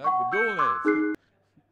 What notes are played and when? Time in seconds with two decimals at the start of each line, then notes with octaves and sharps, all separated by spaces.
0.04 F#5 C#6
0.32 E6 G6 C#7
0.59 C6 D6 E6 F#6 G#6
0.85 D#4 G#4 F#6 C7